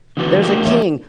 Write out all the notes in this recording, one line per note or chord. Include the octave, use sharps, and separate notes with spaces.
D3 E3 B3 F#4 G4 A4
A3 A#3 D#4 F#4 G4
E3 A#4 C#5 E5